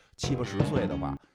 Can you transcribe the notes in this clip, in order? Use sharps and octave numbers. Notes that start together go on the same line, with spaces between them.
F1
G2
C#3 E3 G#3
F#2 F3 F#3 D4
C#2 C#4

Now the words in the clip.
七八十岁的话，